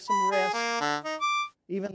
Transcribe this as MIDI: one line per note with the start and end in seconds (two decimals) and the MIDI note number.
0.09 0.29 83
0.32 0.50 68
0.54 0.77 58
0.81 0.96 50
1.05 1.15 63
1.21 1.42 86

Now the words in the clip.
some risk, even